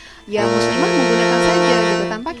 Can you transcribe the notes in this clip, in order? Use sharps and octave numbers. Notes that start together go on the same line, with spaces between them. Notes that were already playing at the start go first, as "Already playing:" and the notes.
A#2 A3 A#4
F3